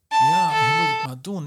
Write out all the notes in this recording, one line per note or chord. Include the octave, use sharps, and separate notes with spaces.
A5
A4